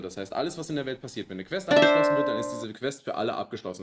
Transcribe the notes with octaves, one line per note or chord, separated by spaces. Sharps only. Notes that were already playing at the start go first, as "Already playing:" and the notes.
D4
E5
C5